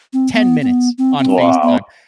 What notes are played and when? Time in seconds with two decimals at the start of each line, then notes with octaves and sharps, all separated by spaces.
0.13 C4
0.34 B3
0.62 C4
0.67 B3
0.98 C4
1.19 C4
1.41 C4
1.62 B3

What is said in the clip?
ten minutes on wow. FaceTime,